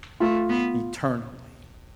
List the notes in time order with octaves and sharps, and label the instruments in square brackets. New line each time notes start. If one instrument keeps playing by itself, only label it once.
[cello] A3 [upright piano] F4
[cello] B3